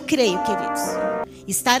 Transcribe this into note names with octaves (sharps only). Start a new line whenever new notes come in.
D#3 A#3 D4
B1 B2 A#3 D#4